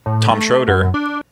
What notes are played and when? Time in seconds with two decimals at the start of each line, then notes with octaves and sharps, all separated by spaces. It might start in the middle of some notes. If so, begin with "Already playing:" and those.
0.06 A2
0.31 A3
0.68 F#2
0.94 D4